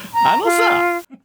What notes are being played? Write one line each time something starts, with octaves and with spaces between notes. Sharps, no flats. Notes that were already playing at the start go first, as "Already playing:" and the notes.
A#5
F4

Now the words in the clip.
あのさ